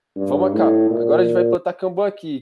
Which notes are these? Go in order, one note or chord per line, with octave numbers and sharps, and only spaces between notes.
G2
A2
A#2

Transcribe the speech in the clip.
vamos acabar, agora a gente vai plantar Kanban aqui.